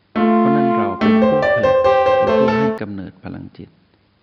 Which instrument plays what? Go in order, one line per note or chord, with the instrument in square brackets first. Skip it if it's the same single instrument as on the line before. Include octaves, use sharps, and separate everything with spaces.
[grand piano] A3 [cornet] F4
[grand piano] A3 [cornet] G4
[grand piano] C5
D5
C5
[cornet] G4 [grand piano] C5
[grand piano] C5
[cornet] A3 [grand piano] C5
[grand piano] A4